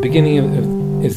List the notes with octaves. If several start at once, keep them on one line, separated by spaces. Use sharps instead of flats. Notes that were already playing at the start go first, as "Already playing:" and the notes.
Already playing: G4
D3
G3
G3
D3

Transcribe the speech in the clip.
beginning of, of, is